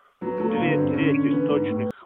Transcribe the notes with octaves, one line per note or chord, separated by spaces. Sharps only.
F#3 B3
F#3 A3
A#3
D3 B3
G2 C4
D3 C#4
D3
E3 B3
G#2
A2 B3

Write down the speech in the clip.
две трети сточных